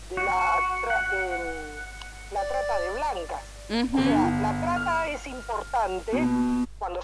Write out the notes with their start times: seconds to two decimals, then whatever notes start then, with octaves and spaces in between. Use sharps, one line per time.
0.17 F#4
0.90 F#5
2.37 D5
3.98 G1
4.76 F6
6.12 B2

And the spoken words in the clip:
de la, tra- em, la trata de blancas. O sea, la trata es importante cuando